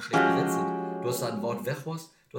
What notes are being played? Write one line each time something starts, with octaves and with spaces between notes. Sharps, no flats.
F3 F#3 G#3 C#4 G4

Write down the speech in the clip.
schlecht besetzt sind. Du hast da einen Wout Wechhorst, du